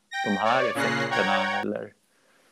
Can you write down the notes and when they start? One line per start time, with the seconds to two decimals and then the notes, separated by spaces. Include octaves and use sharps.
0.11 G5 A#6
0.44 C#5 D5
0.75 A#2 C#3 C#4 F#6 A#6 C7
1.11 C#5 F#5 G5 A#5 G#6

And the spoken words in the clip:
de här effekterna. Eller,